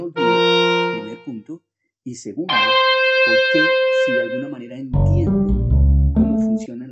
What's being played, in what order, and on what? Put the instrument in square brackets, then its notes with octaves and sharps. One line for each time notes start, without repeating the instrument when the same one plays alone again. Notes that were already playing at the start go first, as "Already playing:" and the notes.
[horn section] F3 A#4
[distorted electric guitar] C5 C6
[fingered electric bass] F#1
G3
A#1
C#2
A3